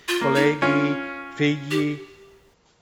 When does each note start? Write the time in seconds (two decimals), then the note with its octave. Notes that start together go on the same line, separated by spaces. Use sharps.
0.08 F4
0.21 A#3
0.36 D#4
0.62 C#4 F4
1.71 G4